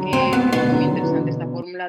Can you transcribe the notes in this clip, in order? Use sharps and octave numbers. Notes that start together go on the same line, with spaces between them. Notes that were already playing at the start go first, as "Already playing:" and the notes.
Already playing: D3 F#3
C4
B3
B2 D3 B3
D3 F#3
D3 F#3
E3
B2 D3